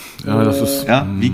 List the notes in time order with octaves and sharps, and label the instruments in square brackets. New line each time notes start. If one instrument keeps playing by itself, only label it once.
[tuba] C#3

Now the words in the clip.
ja, das ist. Ja, wie mm.